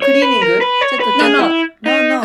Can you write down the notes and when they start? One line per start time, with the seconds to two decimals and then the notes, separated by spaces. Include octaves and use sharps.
0.02 C#5
0.22 B4
0.41 A#4
0.61 B4
0.81 C#5
1.00 B4
1.20 G#4
1.40 E4
1.86 D#4